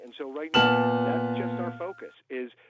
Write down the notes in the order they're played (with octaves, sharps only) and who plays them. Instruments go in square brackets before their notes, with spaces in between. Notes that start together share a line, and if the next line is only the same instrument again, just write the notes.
[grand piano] A#2 B3 A5 F6 E7 F#7